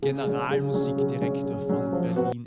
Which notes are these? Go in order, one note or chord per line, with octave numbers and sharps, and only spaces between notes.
C#3
F#3 C#4
C#3
F#3 C#4
C#3
F#3 C#4
C#3
F#3 C#4
F3
B3 F#4 B4